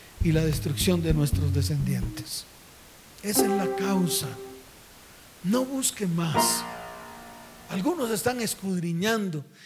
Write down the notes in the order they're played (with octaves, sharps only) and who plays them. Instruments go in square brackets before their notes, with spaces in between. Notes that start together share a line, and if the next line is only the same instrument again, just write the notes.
[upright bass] G#2
B1
G#2
F#1
A#3
F#2
F#3
D#4
[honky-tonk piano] C4 G4
[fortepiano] A#1 A#4 A#5 C6